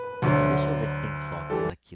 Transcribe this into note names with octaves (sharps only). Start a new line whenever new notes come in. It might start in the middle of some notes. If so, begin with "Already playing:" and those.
Already playing: B4
D2 D3 F#3
E3 G3 A4